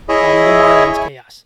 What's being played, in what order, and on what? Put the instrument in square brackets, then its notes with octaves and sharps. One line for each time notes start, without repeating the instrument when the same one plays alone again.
[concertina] E4 G#4 C#5 D#5 E5